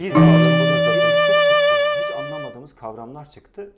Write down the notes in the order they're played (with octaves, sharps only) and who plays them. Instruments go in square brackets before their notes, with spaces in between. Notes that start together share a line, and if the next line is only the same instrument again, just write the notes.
[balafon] E3 D#4 [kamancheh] D5